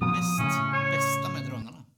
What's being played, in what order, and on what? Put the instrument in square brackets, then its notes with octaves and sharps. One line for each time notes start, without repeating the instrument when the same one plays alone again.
[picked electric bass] A#2 F3 B3 [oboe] D#6
[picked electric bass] A2 C#3 A3 [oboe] C#4
[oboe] C#5